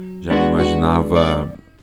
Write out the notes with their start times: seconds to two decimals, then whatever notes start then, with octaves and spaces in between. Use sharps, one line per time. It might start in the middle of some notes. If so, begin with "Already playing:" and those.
Already playing: F#3
0.30 G#3 B3 D4 F#4
0.59 F#4
1.15 D5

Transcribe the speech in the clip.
já me imaginava